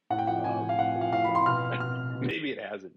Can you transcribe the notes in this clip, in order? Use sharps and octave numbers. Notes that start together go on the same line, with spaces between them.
A2 F#5
G5
F3 F#5
A2 G#5
F3
F5
A2 F#5
F3
F5
A2 F5
B5
F3
C6
B2 F6
B2 F6
B2